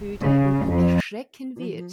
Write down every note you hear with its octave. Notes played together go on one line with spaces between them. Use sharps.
C#3
F2